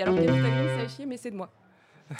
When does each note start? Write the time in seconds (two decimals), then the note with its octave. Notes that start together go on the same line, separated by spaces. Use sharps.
0.06 F#3
0.17 E3
0.28 C3